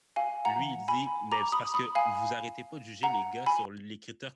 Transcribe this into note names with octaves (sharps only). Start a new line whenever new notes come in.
F5 G#5
F#5 A#5
G#5 B5
A#5 D6
B5 D#6
B5 D#6
F5 G#5
F#5 A#5
G#5 B5